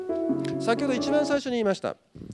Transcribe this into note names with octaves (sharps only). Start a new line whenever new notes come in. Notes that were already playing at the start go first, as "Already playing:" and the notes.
Already playing: F#3 F#4
E4
C#3 F#3
C#4
C#4
D4
G#4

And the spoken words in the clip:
先ほど一番最初に言いました